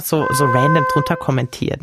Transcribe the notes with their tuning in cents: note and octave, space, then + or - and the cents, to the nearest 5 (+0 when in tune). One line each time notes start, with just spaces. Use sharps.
C5 -30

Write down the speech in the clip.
so, so random drunter kommentiert.